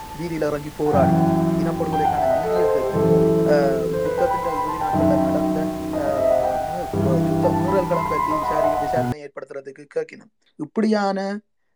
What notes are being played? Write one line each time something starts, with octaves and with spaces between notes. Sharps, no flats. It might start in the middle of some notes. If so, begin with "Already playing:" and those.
Already playing: A5
F#5
F#2 E3 G5
G5
F#5
E5
D#5
A4
C5
C5
G4
F#2 E3 A4
C5
B4
G5
B5
C6
A5
G5
F#2 D#3 E5
D#5
D#5
E5
F#5
G5
G2 E3
A5
B5
C6
C6
B5
D#5
F#5
E5
F#5
B2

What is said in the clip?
வீதியில இறங்கி போராடினோம் இனப்படுகொலைக்கான நீதியை கேட்கணும் ஆஹ் யுத்தத்தின் இறுதி நாட்கள்ல நடந்த யுத்த மீறல்களை பற்றி விசாரி விசாரணை ஏற்படுத்துறதுக்கு கேட்கணும் இப்படியான